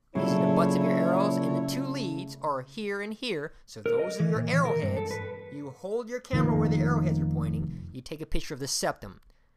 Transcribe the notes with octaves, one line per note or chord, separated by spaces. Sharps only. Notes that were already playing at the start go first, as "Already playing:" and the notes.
A#2 C#3 F#3 A3 E4 A4 C#5
A#4
D#5
E3
A#2
E3
A#4
G2
A4
B4
F1 D#3 F3 A#3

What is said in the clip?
These are the butts of your arrows, and the two leads are here and here. So those are your arrowheads. You hold your camera where the arrowheads are pointing. You take a picture of the septum.